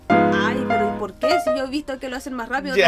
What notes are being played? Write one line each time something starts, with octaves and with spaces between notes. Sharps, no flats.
G#2 F3 G#3 B3 F5
F5
D#5
F5
D#5